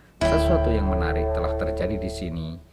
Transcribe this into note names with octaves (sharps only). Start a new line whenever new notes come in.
D1 A2 E4 E5 G5